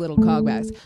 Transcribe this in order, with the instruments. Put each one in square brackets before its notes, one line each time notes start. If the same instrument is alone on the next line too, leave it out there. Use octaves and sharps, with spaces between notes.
[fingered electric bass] A3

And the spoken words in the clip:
little cogbacks.